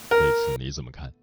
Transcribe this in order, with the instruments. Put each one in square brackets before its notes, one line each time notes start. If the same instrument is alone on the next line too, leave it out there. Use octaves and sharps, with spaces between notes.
[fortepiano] A#4